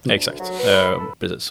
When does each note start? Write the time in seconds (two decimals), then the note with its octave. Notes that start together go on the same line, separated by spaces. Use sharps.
0.16 D2
0.40 F#3
0.59 B4
0.72 B5
0.98 A4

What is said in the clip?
Mm. Exakt, eh, precis.